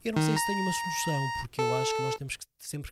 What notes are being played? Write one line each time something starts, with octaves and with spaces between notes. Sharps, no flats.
D#3
A#5
A4